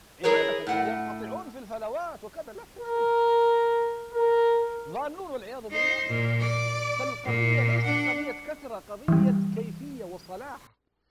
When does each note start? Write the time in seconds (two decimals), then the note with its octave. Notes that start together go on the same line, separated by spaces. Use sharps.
0.23 E4 G#4 A#4 B4 C#5
0.67 A2 F#5
2.80 A#4
4.13 A#4
5.71 D#4 C5
6.08 A#2
6.40 D5
7.25 A#2
7.83 D4 F#5
9.08 E3 G3